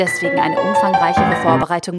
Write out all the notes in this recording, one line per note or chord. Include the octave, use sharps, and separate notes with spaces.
B6
C#4
A5
C#5
A5
G5
A1
A#6
C3